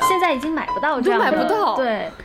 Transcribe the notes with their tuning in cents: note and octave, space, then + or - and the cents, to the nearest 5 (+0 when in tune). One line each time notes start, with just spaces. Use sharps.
C6 -15
B5 +5
D#4 +15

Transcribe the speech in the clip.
现在已经买不到这样的，买不到。对，